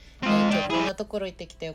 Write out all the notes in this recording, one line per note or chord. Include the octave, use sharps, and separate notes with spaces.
G#3 C4 F4
D4 G5
G3 E4 G#4